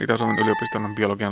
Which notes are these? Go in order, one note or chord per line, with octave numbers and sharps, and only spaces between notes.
G#5
B6
A#6
A5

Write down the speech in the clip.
Itä-Suomen yliopiston biologian